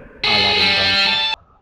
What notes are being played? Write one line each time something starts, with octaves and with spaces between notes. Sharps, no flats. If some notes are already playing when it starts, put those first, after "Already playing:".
G#4 A4
G3
A5